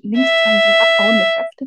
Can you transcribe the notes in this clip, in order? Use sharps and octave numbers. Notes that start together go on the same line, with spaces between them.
E5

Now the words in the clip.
Linksdrehend sind abbauende Kräfte.